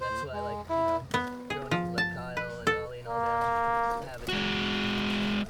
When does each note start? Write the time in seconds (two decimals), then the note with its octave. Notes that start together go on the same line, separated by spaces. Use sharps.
0.01 C5
0.33 G#3
0.69 E4
1.14 B3
1.50 G#4
1.71 F3
1.98 A5
2.37 B4
2.67 A4
3.08 A#3
4.29 G#3 F#4